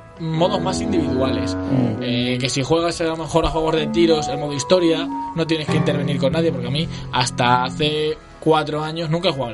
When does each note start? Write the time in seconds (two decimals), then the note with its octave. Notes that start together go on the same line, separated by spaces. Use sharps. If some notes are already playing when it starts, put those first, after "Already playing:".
0.33 E2 D3
0.76 F#2
1.66 F#1
1.96 B2
3.31 F5
3.59 C5
3.75 A3
4.10 F#5
4.31 B4
4.48 B5
4.86 C#4
5.09 A#5
5.68 F2 C3 F3 D#4 G4 C#5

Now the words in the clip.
modos más individuales. mm. Eh, que si juegas a lo mejor a juegos de tiros, el modo historia, no tienes que intervenir con nadie, porque a mí hasta hace cuatro años nunca he jugado